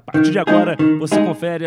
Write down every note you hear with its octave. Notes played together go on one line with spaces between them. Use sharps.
D#3
G#3 D#4 G#4
D#3
G#3 D#4 G#4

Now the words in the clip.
partir de agora você confere